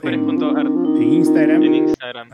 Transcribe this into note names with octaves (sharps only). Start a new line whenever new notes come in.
D#3 C4
D4
C4
F3
D#3 D4
F3
D#3 D#4
F4
D#4
D#3
D#4
F4
D#3 G4